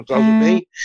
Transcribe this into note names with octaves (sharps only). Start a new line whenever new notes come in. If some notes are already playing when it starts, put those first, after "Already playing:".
A3